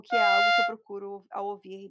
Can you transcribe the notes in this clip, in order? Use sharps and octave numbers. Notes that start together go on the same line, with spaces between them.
F5